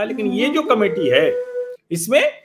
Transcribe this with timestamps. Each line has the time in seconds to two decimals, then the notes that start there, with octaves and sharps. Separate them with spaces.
0.08 C4
0.23 B3
0.38 D4
0.52 D#4
0.66 A4
0.81 A#4
0.96 B4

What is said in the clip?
है, लेकिन ये जो कमेटी है, इसमें